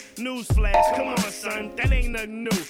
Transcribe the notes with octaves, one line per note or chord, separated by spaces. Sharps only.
D#5 F5 A5 A#5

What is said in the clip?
Newsflash, come on, son, that ain't nothing new.